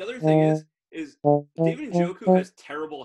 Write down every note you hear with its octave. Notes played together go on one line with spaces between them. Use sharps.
D#3
D3
E3
F3
F#3